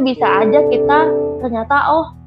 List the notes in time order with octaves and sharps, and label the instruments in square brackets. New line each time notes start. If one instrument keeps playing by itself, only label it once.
[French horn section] C3 D4 A4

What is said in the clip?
bisa aja kita ternyata oh